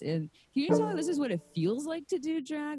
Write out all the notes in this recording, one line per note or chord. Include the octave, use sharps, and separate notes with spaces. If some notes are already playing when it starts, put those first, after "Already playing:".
F3 D4 A4 A#4 D5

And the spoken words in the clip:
And can you tell us this is what it feels like to do drag?